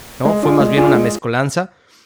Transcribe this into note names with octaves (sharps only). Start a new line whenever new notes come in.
G#3
D4 F4 G#4
G#3
D4 F4 G#4
G#3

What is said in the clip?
¿no? Fue más bien una mezcolanza.